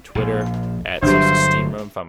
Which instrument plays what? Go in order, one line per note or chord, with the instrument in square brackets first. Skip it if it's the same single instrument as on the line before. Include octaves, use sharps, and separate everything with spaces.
[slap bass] A#1
[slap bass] G1 F#3 [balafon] D4 G4 [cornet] C5 [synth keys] E5